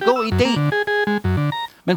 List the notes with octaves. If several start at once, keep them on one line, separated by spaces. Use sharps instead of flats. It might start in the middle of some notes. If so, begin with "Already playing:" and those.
G4
E6
F#2
A#3
D3
G#4
G#4
G#3
F#2
D3
A#5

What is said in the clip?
god idé. Men